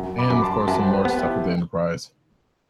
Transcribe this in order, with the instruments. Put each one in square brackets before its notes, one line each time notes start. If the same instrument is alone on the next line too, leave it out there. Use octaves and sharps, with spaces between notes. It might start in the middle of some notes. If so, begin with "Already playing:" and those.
Already playing: [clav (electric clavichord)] F#2
[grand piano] B5 D6
[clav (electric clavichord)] F#2 [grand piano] D6
[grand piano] A5 C6
[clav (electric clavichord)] F#2 [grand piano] F#5 A5
[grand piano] C5
G4 B4
[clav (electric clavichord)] B3
[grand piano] E4 G4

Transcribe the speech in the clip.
and of course, some more stuff with the Enterprise.